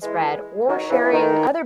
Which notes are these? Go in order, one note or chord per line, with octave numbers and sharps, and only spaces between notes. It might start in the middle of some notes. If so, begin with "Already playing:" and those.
E3 G#3
D#3 F#3
C#3 E3
E3
D#3